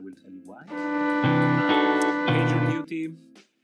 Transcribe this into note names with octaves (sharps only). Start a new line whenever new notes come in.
D4 B4
C3 E3
D#4 F#4 A4
B2 D#3 F4